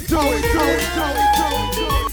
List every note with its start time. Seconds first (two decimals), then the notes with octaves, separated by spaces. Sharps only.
0.22 A4
0.43 A#4
0.59 E4
0.79 F4
0.97 G5
1.15 G#5
1.33 A5
1.51 B4
1.77 A4
1.89 C#6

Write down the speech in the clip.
do it? Do it? Do it? Do it? Do it?